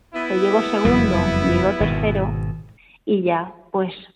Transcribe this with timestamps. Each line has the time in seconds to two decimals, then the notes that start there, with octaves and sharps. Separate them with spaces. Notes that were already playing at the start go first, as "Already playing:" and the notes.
0.14 B3 E4
0.85 F#1 F2 G3
1.80 G#1 B2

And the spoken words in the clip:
Pero llegó segundo y llegó tercero y ya, pues,